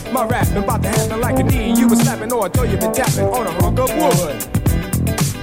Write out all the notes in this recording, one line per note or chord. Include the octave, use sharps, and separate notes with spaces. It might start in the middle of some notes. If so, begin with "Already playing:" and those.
A3
G3
A3
C4
A#3
A3
G3
F3
F3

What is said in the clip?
My rapping about to happen like a knee. You was slapping or I thought you been tapping on a hunk of wood.